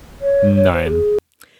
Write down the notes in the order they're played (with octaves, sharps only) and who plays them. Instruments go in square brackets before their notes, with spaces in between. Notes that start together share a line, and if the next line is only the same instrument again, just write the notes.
[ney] C#5
C#5
C5
G4
G#4